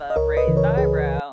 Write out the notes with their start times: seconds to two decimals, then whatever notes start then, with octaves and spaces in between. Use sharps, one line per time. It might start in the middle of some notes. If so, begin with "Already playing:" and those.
0.10 D#5
0.16 C#2 A#4 C#5
0.37 B4 D#5
0.47 C#3 E3
0.57 A#4 C#5
0.77 C#2 G#4 B4